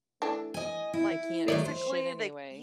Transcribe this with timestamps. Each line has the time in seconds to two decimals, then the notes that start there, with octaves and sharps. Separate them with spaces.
0.22 E3 A3 D4
0.54 D#5 G#5
0.94 E4
1.48 D#3 F#3 A3 C#5 D5 E5
1.65 C5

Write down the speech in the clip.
like they can't do shit physically they, anyway.